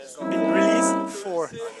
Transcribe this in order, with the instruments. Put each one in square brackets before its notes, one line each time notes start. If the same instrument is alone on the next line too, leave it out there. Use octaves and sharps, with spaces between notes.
[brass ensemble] G3 A#3 C4 C#4 D#4 E4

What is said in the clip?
been released for?